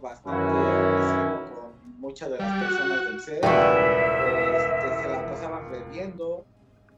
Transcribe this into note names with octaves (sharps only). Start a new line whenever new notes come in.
F#2 D#3 E3 C#4 E4 F#4
G3
F#4
E1 C#2 E3 G3 B3 E4 F#4 E5